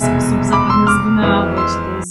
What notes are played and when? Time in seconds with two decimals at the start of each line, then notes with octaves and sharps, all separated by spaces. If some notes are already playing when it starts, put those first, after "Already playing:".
Already playing: F1 E2 B2 G#3 E5 G#5
0.52 B5 D6
0.69 C6 E6
0.87 D6 F6
1.22 F2 E3 G#3 B3 E4
1.57 C6 E6